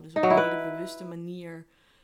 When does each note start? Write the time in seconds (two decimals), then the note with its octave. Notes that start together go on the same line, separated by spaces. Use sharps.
0.16 D#4
0.23 F#3
0.30 E4
0.37 B4